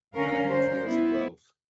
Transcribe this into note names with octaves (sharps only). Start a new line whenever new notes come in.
D3 C#4 A#4 F5
G3 C5
B3 E4